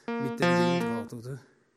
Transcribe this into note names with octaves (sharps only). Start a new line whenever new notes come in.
A#3
F3
A#3